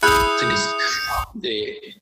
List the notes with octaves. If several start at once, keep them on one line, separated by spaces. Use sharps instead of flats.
E4 G#4 B5 D#6 F#6 G6 C#7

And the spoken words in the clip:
I think it's they.